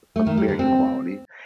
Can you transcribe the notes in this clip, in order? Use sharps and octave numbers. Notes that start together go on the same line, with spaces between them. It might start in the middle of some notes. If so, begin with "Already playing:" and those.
A3
D#3
G3
D3
C4